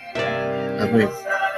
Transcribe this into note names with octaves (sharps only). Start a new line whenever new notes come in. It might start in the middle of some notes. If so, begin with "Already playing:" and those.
G2 C3 D#3 G4 A#4 D5 E5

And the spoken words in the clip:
Amén.